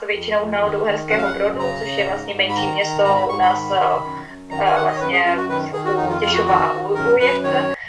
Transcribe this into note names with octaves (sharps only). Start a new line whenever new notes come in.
F2
F2
D#3
D#3
F#2 F#5
F5
F#5
F#2
C#3 A#5
C#3
G#2
G#2
B5
D#3 A#5
D#3 A#5
G#2 A#5
B5
G#2 C#6
B5
D#3
D#3
F#2
F#2
D#3 A#5
G#5
D#3 F#5
D#5
C#5
F#2 B4
G#4
F#2 F4
F#4
D#3 B4
D#3 G#4
F#4
F2 D#4
F4
F2 F4
F#4
D#3 F#4
D#3
F#2 A#4
F#2 B4
D#3 C#5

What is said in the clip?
to většinou hnalo do Uherského Brodu, což je vlastně menší město u nás vlastně u Těšova a u, u Jevce